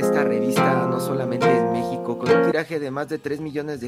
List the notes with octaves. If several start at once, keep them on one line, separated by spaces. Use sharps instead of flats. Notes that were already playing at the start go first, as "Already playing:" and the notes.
Already playing: F3 G#3 C4 F4 G#4
C3 F3 C4
F3 A#3 F4 A#4
F3 A#3 C#4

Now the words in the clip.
esta revista no solamente en México, con un tiraje de más de 3 millones de